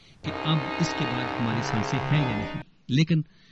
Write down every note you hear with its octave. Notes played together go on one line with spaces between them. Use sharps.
C2 F#2 D#4 A4
C#3
A1 D4 D#4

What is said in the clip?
کہ اب اس کے بعد ہماری سانسیں ہیں یا نہیں۔ لیکن